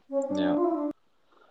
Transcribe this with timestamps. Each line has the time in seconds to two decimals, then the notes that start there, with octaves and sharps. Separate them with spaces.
0.09 C#4
0.22 C#4
0.27 D4
0.57 F4
0.64 E4
0.74 D4